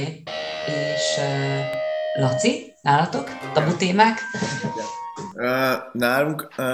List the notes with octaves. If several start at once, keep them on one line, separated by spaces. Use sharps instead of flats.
D#5 F5
A#3
C4 D4 D#4
C#3 C4 G4 D#5
G4 G#5
B5 G6
A#5
B4 A#5
C#6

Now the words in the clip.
Okay. És uh, Laci, nálatok? Tabu témák? Nálunk